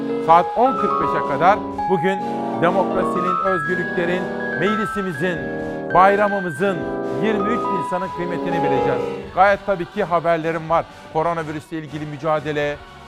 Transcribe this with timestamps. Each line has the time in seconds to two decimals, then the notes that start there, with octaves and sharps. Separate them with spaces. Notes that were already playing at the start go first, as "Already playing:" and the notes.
Already playing: C#3 E3 A#3 C#4
0.09 A#4
0.29 G#5
0.66 C#2 C#3 G3 C#4 G#4 E6
0.78 D#6
0.90 C#6
1.03 B5
1.78 G#5
2.16 C#3 G3 A#3 E4
2.54 G5
2.91 D#5
3.02 C#6
3.16 D#6
3.27 E6
3.47 G#6
3.65 E2 B2 G3 A#3 G#6
4.40 G#6
4.53 G6
4.67 E6
4.80 G6
5.14 D#2 D#3 G3 A#3 C#4 G#6
5.90 G6
6.09 G6
6.28 G6
6.64 C#3 G3 B3 E4 G4
7.40 D#6
7.65 B5
8.14 C#2 C#3 G3 C#4 G#4
8.52 G#5
8.64 B4
8.76 A#4